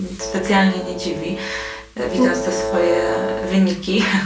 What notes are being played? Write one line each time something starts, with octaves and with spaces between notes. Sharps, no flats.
A2
B2
A2